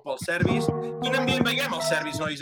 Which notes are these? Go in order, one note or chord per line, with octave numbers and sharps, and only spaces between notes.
D#3 A#3 F#4
B3 C5
E5 A#5 E6